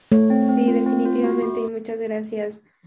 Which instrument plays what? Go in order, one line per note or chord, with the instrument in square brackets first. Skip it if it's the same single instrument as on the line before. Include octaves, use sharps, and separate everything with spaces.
[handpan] A3 [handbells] C#5
[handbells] C4
C4
F4
C4
F4
F#4
A3